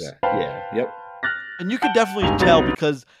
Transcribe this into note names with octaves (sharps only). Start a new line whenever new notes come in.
B4 C5 F5 G5 A5 B5
F6 F#6 A6 A#6
F#5 A5 G6 D7 G7
G1 C#2 D#4 G4 G#5 F7
C2 F#3 B3 D#4 A6